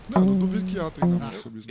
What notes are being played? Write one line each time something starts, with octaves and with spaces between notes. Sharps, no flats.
F#3
G3
F#3
F3